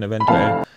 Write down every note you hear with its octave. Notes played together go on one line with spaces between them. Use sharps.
B5
F1 F2 E3 F5 A5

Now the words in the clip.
eventuell.